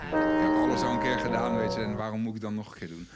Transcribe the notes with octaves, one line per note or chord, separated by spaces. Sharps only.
D#2 D#3 G#3 D#4
D#2 D#3 G#3 D#4
C#2 B2 F#3
B2 F#3